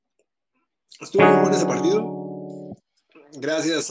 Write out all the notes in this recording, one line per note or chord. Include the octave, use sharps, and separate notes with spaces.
D3 F#3 C#4 D#4 F#4 G#4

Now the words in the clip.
Estuvo bien bueno ese partido. gracias